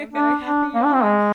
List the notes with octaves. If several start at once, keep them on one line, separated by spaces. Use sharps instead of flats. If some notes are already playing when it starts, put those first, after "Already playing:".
D4
D4
A#3
D4
C4
G#3